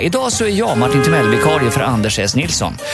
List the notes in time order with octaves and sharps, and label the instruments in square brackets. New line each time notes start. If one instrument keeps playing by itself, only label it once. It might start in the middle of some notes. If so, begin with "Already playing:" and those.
[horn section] C#4 G#4 C5